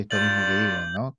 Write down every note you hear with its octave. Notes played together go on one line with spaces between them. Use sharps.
G2 F4 D5 G6 F#7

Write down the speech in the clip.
esto mismo que digo, ¿no?